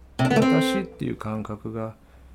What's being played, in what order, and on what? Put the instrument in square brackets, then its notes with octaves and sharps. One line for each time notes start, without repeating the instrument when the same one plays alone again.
[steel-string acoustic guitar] C3
D4
B3
A3
C4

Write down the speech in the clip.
「私」っていう感覚が